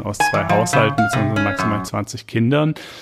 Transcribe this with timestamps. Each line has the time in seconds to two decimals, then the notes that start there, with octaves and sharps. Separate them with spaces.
0.20 G#5
0.34 E3
0.49 F3
0.73 C#3
0.98 F5
1.13 C3
1.36 C#4
1.59 F#2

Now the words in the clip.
aus zwei Haushalten beziehungsweise maximal 20 Kindern.